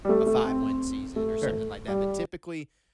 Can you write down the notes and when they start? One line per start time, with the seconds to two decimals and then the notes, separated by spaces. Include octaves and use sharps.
0.05 G3
0.09 A3
0.26 A3
0.44 C4
1.16 A3
1.88 G3